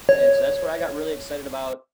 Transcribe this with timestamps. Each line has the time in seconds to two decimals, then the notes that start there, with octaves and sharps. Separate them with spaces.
0.09 C#5